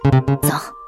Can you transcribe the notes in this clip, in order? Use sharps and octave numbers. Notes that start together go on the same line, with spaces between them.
C#3
C3
C#3
D3